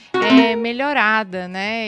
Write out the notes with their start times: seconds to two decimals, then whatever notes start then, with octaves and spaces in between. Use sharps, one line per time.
0.14 F#4
0.22 A#4
0.30 C4
0.37 A#4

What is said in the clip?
é, melhorada, né?